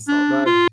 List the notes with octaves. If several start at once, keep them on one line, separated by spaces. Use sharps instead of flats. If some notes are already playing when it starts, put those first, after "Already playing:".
D4
F4